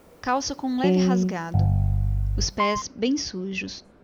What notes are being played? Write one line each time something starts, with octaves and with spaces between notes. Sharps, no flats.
F#3
G1
C6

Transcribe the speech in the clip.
calça com um leve rasgado, os pés bem sujos.